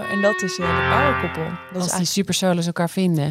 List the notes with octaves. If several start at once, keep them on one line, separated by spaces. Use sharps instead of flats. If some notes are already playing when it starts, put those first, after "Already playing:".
Already playing: F#4
F2 C3 F3 G4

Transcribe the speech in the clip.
En dat is uh, de powerkoppel. Dat Als is eigenlijk... die super solos elkaar vinden.